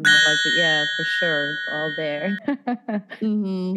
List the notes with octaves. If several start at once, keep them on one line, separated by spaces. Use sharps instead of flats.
F#6 G#6 A#6 G7